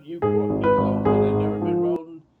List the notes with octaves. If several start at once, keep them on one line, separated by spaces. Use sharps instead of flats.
G#2 G#4
G#1
B4
G#1
G#1 G#4
G#2
F3